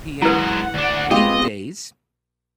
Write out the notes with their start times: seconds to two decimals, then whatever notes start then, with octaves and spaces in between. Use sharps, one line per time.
0.22 F#3 G#3 E4 B4 F#5
0.74 D2 D4
1.11 G#3 B3 C4 F4 G4 D#5